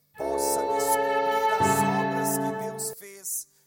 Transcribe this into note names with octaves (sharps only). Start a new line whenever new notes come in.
C#2 A4
C#3
C#3 G3 A3